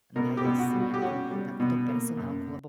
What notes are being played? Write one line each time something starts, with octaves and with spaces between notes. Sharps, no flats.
B2 A#4
G4
B2
F#4
G3
F#4
G4
C#4 F#4
G3
B2
A#3
F#2